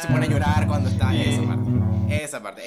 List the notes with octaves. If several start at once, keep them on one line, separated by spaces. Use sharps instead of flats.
B2 D3
A2 C#3
F#2
F2 G#2
F#2 A2
F#2 A2
G#2 B2
G#2 B2
B2
F#2 A2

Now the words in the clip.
Se pone a llorar cuando está esa parte. Esa parte.